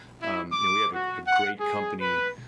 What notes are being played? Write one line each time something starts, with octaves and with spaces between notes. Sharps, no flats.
E4
D6
F#4
F#5
G#4
B4